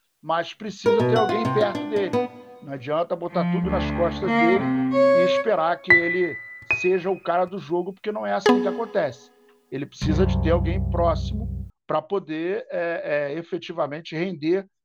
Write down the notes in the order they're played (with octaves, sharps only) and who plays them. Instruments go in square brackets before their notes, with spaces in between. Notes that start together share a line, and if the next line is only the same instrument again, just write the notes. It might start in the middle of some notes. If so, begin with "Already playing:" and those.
[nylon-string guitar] A#4
B2
F#5
F4
C3
F4
D4
D4
B3
[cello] F3
D2
A#3
C3
C#5
[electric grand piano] B6
D#7
[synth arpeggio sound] B3 G#4
[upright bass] C2 F#2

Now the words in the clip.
mas precisa ter alguém perto dele. Não adianta botar tudo nas costas dele e esperar que ele seja o cara do jogo, porque não é assim que acontece. Ele precisa de ter alguém próximo para poder é, é, efetivamente render